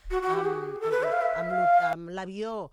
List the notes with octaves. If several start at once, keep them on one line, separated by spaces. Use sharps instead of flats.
F#4
F#4
G4
G#4
A4
B4
E5
F5
E5
F5